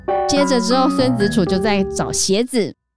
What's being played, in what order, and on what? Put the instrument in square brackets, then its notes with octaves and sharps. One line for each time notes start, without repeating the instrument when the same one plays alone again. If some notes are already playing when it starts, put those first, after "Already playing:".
[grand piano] F#4 D5 G5
[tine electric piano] F#3 [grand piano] B5 F6
[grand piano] C#4 D#6
B1
[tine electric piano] D#2 [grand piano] G#6
[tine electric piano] D2 G4